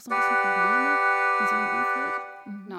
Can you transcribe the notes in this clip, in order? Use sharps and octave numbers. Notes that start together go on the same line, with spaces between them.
G4 B4 D5 F#5